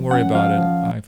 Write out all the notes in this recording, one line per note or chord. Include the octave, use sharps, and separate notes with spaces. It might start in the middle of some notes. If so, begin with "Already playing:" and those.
Already playing: F3
C#4 F#5
F3 F5
F3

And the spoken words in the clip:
worry about it. I,